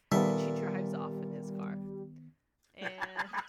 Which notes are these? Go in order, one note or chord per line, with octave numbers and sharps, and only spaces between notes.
A#2 D#3 G3 B3 A4 E5